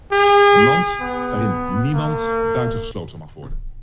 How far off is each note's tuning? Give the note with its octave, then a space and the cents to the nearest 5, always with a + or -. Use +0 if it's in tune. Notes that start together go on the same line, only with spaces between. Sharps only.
G#4 -40
B3 +10
A#3 -40